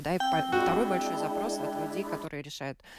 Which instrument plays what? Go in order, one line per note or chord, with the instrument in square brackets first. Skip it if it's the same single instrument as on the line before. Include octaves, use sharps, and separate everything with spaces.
[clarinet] C4 [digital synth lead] G5
[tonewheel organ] G#3 D4 E4 [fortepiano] F#4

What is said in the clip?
Да, и второй большой запрос от людей, которые решают